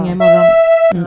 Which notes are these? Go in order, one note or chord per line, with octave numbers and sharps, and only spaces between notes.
E5